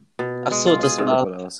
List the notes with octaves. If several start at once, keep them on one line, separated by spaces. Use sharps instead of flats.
B2
G#3
F4
G#4
G#2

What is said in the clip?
Ach so, Was, das Philipp war?